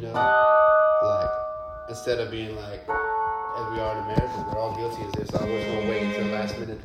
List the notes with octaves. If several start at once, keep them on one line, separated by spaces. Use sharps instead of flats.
D#5 F#5 A5 D6
A4 C#5 F#5 A#5
G#3 C5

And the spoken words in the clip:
know, like instead of being like. As we are in America, we're all guilty of this. I was gonna wait until the last minute